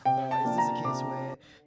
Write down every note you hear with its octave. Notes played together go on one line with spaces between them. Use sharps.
C3 G5
A5
F3 A#3 D4
A#5
C3 D6